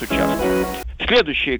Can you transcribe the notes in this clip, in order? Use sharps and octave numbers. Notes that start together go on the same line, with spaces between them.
E3 G#3 C#4 E4
F#3 C#4 F#4 B4